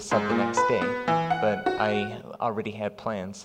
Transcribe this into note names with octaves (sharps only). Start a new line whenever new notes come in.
G#2
A#2
B4
B3
E3
F#5
F#4